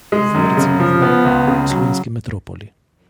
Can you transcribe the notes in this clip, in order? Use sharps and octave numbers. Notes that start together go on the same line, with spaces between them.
G#3
F#2
C#3
F3
B3
C#2
C#3
F#3